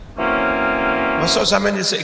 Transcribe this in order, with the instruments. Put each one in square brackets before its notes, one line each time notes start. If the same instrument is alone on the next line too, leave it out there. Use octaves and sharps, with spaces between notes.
[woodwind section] E3 F#3 A#3 C4 C#4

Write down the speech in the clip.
Masuk sama saya